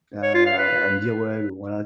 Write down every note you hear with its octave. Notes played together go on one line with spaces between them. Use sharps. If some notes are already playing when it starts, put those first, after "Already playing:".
C#5
F4
F5
B4